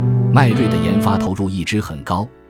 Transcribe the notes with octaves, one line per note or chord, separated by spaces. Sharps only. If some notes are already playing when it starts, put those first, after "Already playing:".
Already playing: B2 G3
B3
G2 A3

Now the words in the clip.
迈瑞的研发投入一直很高，